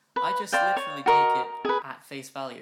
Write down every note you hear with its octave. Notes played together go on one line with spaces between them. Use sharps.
B4
C5 D5 F5 G5
C#5
F#4 A#4 D#5
G#4 B4